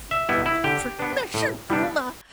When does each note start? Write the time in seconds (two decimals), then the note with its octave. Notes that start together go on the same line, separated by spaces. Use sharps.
0.11 E5
0.29 B2 G3 B3 E4
0.46 E4
0.64 D3 G4
0.99 B3 D4
1.34 A2
1.70 G3 B3 D4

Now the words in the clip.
不是，那是猪吗？